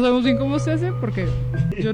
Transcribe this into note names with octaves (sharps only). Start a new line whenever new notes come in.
B2 C#5
B2
B2
B2
E3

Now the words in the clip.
sabemos bien cómo se hace, porque yo